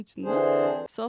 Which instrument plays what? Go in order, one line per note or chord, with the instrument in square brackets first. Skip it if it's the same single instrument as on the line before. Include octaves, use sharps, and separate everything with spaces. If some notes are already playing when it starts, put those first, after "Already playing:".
[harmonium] D3 E3 C4 D4 G#4 C5